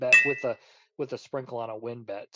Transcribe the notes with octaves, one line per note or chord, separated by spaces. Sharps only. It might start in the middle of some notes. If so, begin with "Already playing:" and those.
A#6 B6 E7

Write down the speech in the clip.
bet with a with a sprinkle on a win bet.